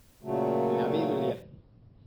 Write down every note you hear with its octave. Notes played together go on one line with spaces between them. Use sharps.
A#2 C#3 F#3 A3